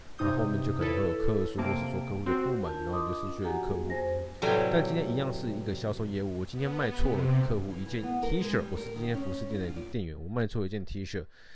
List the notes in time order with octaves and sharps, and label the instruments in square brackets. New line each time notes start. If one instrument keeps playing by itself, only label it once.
[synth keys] G2 C3 D#4 D#6 G6
E4 A4 B4 C#5
C3 A#3 A5 D7
C4 F#4 C5
[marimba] E2 D4 F4 A#4 A5
D#5 C6 D6 D#6
C#4
F3 F#4 G4 F#5 G#5 A#5
A#3 G#4
F2 C5 G#5 A#6
[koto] A2 C3 E3 F#3 G3
[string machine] B3
C3
[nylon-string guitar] E3
E3
B3
A#4
G#3
G3
A#4
D#3
C#4
E4
F4
D5